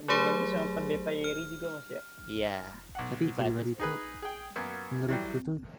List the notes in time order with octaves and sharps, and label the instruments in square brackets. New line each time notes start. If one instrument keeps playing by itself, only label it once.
[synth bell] F#3 A3 G4 G#4 C5
F6
[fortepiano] B1 F#5
D#4 G#4 B4
G#4 G5
F#2 A#3 B3
E3 F#3 G3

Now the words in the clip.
Dibantu sama pendeta Yeri juga mas ya. Iya. Tapi di luar sih, itu menurutku tuh